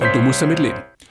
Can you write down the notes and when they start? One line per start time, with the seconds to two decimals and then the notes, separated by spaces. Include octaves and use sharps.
0.01 C2 C5 C#5 C6 G6 B6